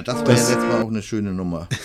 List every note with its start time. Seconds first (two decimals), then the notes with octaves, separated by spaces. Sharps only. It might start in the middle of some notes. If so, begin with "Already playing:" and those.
0.12 D3 A#3 D4
0.29 D#3
0.46 F3
0.62 F3